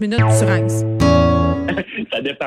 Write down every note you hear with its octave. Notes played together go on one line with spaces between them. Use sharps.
A2
E2 C#4